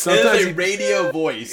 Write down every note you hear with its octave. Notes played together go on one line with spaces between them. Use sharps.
C#5
C5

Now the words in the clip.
Sometimes is a radio voice.